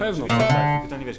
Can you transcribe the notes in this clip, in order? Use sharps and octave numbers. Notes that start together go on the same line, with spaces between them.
A#2
A3
D3